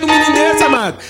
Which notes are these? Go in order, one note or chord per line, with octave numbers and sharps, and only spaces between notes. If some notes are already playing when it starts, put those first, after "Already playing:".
D#4 A5
G#4
D#4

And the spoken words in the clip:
do menino desse, amado?